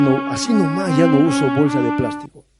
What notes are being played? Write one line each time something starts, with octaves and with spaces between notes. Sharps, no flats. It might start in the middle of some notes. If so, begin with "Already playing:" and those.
Already playing: C#4
C#4
C4
C#4
D4